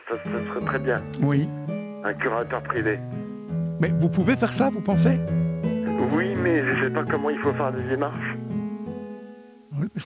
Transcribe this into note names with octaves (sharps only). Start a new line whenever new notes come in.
D5
G#3
D5
D2 C#5
D2 A4
D3 C#5
G#3 D5
D2
D2 C#5
B2
G#3
E2
E2
B2
G#3
E2 D5
E2 C#5
A3 B4
G#4
B2
B3
B2 C#4
A3 F#4
A3 G#4
B2
B2
A3
G#3
B3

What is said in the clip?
ça, serait très bien. Oui. Un curateur privé. Mais vous pouvez faire ça, vous pensez? Oui, mais je ne sais pas comment il faut faire des démarches. Oui, parce